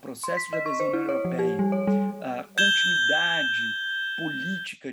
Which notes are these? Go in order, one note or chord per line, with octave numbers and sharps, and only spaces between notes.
C6
B6
D#5
C#6
C5
E4
C#5
F3
G4
G3
C#5
G3
G6 G#6 E7 G7